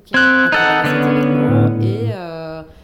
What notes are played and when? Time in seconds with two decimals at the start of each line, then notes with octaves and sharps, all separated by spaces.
0.14 C4 F#6 G#6
0.52 D#4 A4 F#5
0.84 D3 B3 C#4
1.48 A2